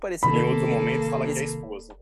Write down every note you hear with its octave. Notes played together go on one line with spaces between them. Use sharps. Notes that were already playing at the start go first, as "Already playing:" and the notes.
G#1 C3 D#3 A#3 A4 B5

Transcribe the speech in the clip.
parecida Em outro momento fala que Esse- é a esposa.